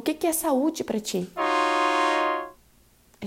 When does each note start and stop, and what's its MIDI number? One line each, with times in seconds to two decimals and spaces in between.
1.38 2.49 63
1.38 2.49 65
1.38 2.49 66
1.38 2.49 73
1.38 2.49 75
1.38 2.49 84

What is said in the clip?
que, que é saúde para ti? É